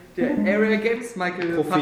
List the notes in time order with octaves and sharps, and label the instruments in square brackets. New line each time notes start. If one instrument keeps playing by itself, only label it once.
[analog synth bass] B3
D4
G#3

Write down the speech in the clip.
der Area Games Michael Prophet.